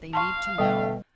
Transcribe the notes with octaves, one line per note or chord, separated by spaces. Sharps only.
F5 A5 C6 C#6
B2 G3 A3 B3 G5